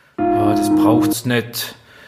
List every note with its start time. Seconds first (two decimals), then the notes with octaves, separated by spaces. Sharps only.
0.18 G#2 F4
0.45 G#2
0.70 D#3